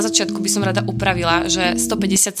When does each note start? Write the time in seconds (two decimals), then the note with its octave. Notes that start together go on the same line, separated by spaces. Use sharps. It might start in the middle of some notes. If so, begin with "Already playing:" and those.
Already playing: E4
0.28 G#3
0.62 A#2
0.97 C2
1.30 E4
1.64 A#3
1.99 G3